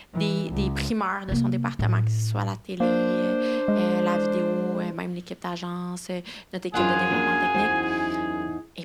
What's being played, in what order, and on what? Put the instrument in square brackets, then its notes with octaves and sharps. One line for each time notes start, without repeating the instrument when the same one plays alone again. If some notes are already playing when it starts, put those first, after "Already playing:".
[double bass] E3
C#2
[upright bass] C3 A#3
A2
[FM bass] A#3 [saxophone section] D4 C5
[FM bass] G#3
[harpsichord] F#2 F4 F#5 [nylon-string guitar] D4 C5 D#5 [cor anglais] G#4 [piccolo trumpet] G#5
[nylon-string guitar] A#3 D4
E2 D#4 C5